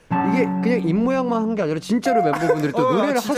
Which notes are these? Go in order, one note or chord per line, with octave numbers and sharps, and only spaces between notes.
C#3 F#3 A5
F5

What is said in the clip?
이게 그냥 입모양만 한 게 아니라 진짜로 멤버분들이 또 어, 노래를 진짜.